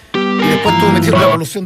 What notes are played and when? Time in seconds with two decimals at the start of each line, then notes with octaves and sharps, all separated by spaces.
0.15 G3 B3 G4
0.39 A#4 G#5
0.66 G2 E3 F3 A#3 A#5
1.13 A#2 E4 C#5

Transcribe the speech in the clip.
y después estuvo metido en la colusión